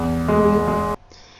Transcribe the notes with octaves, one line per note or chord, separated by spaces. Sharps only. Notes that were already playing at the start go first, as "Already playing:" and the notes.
Already playing: E2
G#3
G#3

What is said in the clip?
obvio.